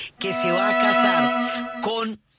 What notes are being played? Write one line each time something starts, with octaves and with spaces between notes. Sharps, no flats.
B3 E5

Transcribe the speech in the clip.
que se va a casar con